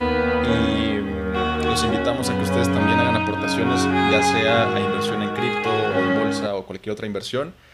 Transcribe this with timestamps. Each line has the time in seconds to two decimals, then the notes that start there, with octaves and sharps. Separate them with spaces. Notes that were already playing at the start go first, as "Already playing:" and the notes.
Already playing: D#2 D#3 B3
0.47 C#4
1.05 D#2 D#3
1.34 F#4
1.63 F#4
1.91 C#4
2.20 F#2 C#3 B3
2.49 C#4
2.77 D#4
3.35 F#2 C#3 D#4
3.64 F#4
3.93 G#4
4.21 G#4
4.50 G#2 D#3 F#4
5.08 F#4
5.36 G#4
5.65 G#2 D#3 F#4
5.93 C#4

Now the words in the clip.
Y mm, los invitamos a que ustedes también hagan aportaciones, ya sea a inversión en cripto o en bolsa o cualquier otra inversión,